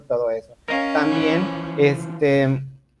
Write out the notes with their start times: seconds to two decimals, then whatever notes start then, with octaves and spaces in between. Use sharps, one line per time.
0.68 C#4 A#4 D#5 F5
1.12 E3 F3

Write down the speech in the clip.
todo eso. También, este,